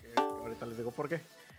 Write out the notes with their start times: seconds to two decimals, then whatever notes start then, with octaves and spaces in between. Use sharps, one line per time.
0.17 D3 D4 G4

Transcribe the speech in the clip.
Eh, Ahorita les digo por qué.